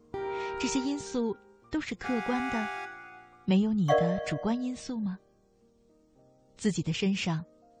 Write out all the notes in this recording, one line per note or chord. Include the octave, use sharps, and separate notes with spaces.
E4 G4 A#4
G4 F5 F#5 G#5
A#4 D5 D#5 F5 F#5 C#6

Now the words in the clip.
这些因素都是客观的，没有你的主观因素吗？自己的身上，